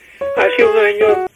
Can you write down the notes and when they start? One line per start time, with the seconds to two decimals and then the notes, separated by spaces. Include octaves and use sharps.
0.21 C#5
0.37 B4
0.61 G#4
1.01 G#4
1.08 F#4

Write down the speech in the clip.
Hace un año